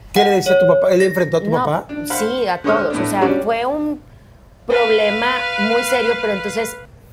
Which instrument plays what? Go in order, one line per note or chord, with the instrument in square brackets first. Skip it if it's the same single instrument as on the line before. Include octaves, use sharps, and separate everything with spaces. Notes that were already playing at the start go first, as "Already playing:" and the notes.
[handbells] F#5
C#5
A#6
[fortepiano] D4
C5 F5 F#5 B5
D3 G#3 C5 C#5 D#6 F6
A2 B3 D4
G3 C#4 D4 F#4 C#5 D5
[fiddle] B4 F5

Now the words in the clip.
¿Qué le decía a tu papá? ¿Él enfrentó a tu No, papá? Sí, a todos. O sea, fue un problema muy serio, pero entonces